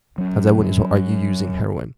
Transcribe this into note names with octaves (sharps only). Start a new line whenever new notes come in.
F#3 C#4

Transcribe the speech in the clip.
他在问你说，Are you using heroin？